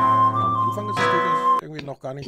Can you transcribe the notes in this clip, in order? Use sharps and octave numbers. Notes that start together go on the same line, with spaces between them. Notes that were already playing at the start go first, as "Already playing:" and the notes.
Already playing: A2 F#3 C4 C6
D6
C6
C6
F#3 B3 E4